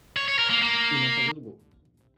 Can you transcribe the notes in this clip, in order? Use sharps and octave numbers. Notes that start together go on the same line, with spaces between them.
C#5
C#5
A#4
A#3
A#3